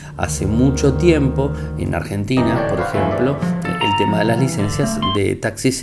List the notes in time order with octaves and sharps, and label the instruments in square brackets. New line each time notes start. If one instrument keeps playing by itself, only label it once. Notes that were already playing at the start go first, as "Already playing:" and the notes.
[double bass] D2 D#3
[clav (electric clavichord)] C2 F#2 E3 D#4 G4 D#5
A2 D3 D4 C#5 D5 G5
F#4 B4 C5 F5
D#2 E3 F3 G#3 A3 E5
G2 D5 E5
[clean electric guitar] F3
A4
A#5
F3
C2
E3
D3
A3
C6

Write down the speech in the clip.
hace mucho tiempo en Argentina, por ejemplo, eh, el tema de las licencias de taxis